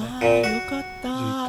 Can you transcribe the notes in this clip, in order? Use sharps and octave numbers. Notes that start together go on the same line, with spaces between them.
A#2
F#4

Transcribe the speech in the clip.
ああ、よかっ11た。